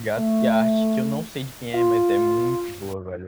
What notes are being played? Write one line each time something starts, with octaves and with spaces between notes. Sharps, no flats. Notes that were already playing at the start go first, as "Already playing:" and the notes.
A3
F4